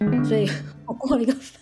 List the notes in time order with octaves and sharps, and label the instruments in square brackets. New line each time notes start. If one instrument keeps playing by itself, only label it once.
[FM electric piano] G#3
D#3
B3
D3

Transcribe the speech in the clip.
所以我过了一个